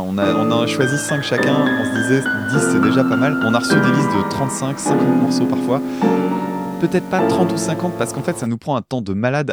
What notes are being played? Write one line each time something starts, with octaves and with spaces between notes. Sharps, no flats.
A2 E3 A3 D4 D#6
G6
G#6
B2 G3 C4 D#4 A6
G#6
G6
F#6
C3 F3 A#3 F6
E6
F6
F6
G#2 E3 G3 B3 G6
D6
B5
A#5
C3 F3 G#3 B3 D4 G#5
C#3 F#3 A#3 D4 A5
A#5
A2 F3 A#3 C#4 E4 A5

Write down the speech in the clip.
On a on a choisi 5 chacun. On se disait 10 c'est déjà pas mal. Mais on a reçu des listes de 35, 50 morceaux parfois. Euh, Peut-être pas 30 ou 50 parce qu'en fait ça nous prend un temps de malade